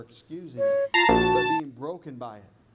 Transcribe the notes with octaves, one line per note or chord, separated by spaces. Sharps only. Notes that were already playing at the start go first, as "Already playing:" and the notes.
C#5
F4 A5 A#5 C7
A#1 F#4